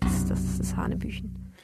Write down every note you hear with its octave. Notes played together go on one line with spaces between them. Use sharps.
B1 F#2 C3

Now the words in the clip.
Das, das ist Hanebüchen.